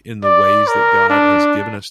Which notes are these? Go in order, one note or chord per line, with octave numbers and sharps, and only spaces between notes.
D5
A#4
D4